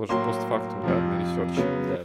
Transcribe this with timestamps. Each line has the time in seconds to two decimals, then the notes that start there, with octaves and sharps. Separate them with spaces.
0.09 A2 F#3 A#3 C6
0.83 F2 C3 F3
1.57 C#3 F#3 B3